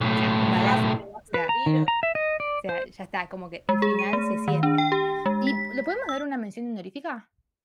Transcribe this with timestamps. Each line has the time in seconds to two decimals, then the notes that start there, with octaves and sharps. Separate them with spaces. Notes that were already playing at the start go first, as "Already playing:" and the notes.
0.01 B1 A2
1.34 B4
1.49 A#5
1.66 D#3
1.88 A#5
2.03 E5
2.15 D#5
2.40 D5
2.69 C5
3.69 G#3
3.82 G#4
3.99 D#7
4.13 A3
4.48 D#3
4.63 D4
4.78 G5
4.92 G4
5.26 G#3
5.47 B6
6.09 E6